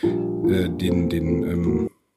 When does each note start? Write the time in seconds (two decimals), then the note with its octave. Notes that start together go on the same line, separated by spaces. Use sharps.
0.03 A#1 A#2 G3
0.43 A#1 A#2 G3
0.83 A#2 A3 C4
1.25 A#2 A3 C4
1.66 A2 F#3 A#3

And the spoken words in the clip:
äh, den, den, ähm,